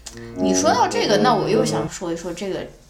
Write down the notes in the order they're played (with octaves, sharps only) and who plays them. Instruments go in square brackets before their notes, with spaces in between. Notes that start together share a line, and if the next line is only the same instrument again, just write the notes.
[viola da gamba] A#2
[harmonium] F#2
[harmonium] G2 [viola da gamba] A#2
[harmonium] G#2
[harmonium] G#2 [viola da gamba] D#3
[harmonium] A2
A2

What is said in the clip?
你说到这个，那我又想说一说这个